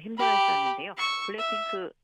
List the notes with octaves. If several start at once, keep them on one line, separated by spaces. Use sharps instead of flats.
G4 B5
C#6 E6
E5